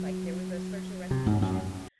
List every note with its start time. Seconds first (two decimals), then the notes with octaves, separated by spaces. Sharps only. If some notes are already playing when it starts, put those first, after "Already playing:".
Already playing: F#3
1.11 C3
1.26 G#2
1.42 F#2